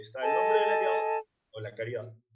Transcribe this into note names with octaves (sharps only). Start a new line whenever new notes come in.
A4 D#5 G#5 A5